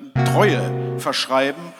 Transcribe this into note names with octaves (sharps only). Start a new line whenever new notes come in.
C3 A#3 F#4